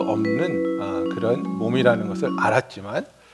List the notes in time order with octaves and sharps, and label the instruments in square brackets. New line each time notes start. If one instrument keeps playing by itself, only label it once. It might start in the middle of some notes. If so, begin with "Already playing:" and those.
Already playing: [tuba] F#3 [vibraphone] C#4 E4
[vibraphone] B4
E4
[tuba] F#3 [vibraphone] C#4
[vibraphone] G#3
E4
C#4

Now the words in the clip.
없는 아, 그런 몸이라는 것을 알았지만